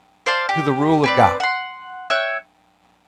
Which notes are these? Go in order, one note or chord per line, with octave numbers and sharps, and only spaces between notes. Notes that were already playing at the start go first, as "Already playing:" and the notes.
C5 D5 F5 A5
G4
C4 B4 D5
F#5 C6
C#5 E5 G5 F#6